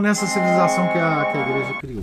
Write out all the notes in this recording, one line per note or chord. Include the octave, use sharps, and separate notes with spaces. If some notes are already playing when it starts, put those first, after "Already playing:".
G#3 C4 C6
C#6
G#3 C4
G3 A#3
F3 G#3
D#3 G3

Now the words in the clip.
nessa civilização que a, que a igreja criou.